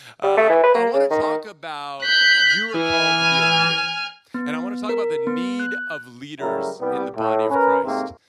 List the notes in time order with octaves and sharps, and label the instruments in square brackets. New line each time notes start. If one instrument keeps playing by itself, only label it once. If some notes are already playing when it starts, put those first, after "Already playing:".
[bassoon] G3
A3
E3
B4
A#3
C#3
D#3
D#3
[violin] F#6 G6 [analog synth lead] B6
[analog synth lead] E3 [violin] G#5 F6
[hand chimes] B3
A#4
B3
F#6
[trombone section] C#3 F#3 G3 A3 E4 A#4
C2 G3 B3
A2
C#4 A#4 B4
G#2 C3 A3 A#3 C4